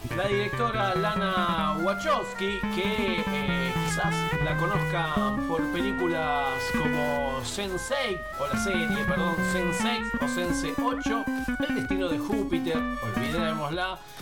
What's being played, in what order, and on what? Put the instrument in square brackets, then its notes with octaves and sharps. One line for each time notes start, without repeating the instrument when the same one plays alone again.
[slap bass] B2
[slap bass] A#2 [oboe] D5
[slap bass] C3
[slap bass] B2 [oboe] C#5
[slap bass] C3 [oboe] D5
[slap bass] B2 [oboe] E5
[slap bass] E3
F#3
G3
F#3
G3
[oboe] F5
B4
A#4
[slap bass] G#3 [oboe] A4
[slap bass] G3
A#3
A3
G#3
G3
[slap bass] F3 [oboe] A#4
[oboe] A4
[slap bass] E3
[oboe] G#4
[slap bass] E3
[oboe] A4
[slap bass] D#3 [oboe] B4
[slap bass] D3
[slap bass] D#3 [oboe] C5
[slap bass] D#3 [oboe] B4
[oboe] A#4
[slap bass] G#3 [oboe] D#5
[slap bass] C#4 [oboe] D5
[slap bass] D4 [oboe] C5
[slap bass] C4 [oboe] A#4
[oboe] B4
[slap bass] A#3
B3
[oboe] C5
D#5
D#5
E5
[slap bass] A3 [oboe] F5
[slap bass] A3 [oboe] F#5
[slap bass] G3
[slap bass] G#3 [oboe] C#5
[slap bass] F3
[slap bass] F#3 [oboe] C5
[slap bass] F#3 [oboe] C5
[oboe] B4
[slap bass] A3 [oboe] A4
[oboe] A#4
[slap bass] A#3
[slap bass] B3 [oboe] C5
[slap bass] C#4
[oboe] D5
[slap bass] C#4
[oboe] F#5
[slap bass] C#4 [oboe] G5
[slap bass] C4
[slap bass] B3 [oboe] F#5
[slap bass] C#4
C4
C#4
D4
C#4
C4
[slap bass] B3 [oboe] D5
[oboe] D5
[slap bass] A#3 [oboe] D#5
[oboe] F5
[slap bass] A3 [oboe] E5